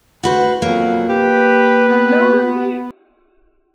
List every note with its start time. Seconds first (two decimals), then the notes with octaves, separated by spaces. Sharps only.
0.23 D2 F#4 B4 C5
0.62 F2 B2 F#3 A#3
1.08 G4 B4
1.88 B3